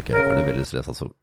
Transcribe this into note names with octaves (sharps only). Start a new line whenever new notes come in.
C#3 A#4